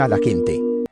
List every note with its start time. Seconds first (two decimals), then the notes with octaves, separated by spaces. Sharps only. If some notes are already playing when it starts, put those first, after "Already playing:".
Already playing: D4 A#4
0.10 B3
0.27 F4
0.44 B3
0.61 D4